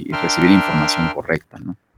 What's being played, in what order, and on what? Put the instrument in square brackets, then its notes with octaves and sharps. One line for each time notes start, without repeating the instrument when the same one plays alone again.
[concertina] D4 A#4 E5 G5 C6 F6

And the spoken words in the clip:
recibir información correcta, ¿no?